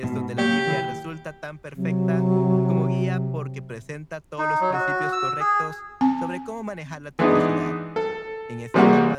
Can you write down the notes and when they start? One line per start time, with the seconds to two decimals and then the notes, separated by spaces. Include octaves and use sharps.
0.03 G#2 B2
0.38 F#3 A#3 G4 C#5
0.67 D#3 F#3 E4
1.76 C3 F#3
4.38 D#4
4.61 F#3
4.73 F#4
5.12 E6
5.40 G#4
6.01 C4 G#5
7.19 E3 G#3 B3 D4 D#4
7.96 A4
8.74 C3 E3 G3 G#3 A#3 F#4